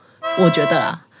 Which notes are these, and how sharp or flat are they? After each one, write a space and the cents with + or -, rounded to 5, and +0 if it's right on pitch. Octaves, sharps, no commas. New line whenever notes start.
E4 +0 C5 +25 E5 +10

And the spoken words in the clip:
我觉得啦，